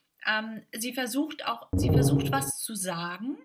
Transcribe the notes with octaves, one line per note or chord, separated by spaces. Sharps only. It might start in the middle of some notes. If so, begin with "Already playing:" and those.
F#2
G2
B2
D#3
C#3